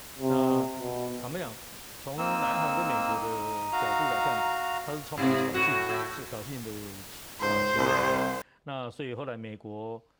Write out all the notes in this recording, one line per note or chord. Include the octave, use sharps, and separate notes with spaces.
C3
B2
A#3 C4 D#4 E6
F#4 F5 A#5
G#2 C3
A2 F#4
A2
C#2 G#2 C5
C2